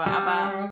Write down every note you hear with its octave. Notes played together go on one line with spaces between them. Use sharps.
G3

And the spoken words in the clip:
Aber